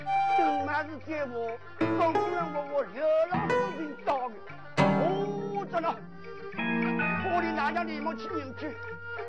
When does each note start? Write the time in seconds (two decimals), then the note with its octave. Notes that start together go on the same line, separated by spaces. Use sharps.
0.06 G5
1.81 A2
2.15 G#4
3.34 E2
3.50 B4
4.77 D#3 F#3 G3 C#4
6.58 F3 A#3 E4 A#4 G#5
6.99 F3 D#5 G#5 A5 F#6
7.18 A3 F#5 A5